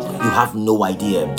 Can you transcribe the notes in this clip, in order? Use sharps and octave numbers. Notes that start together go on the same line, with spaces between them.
D#4 G4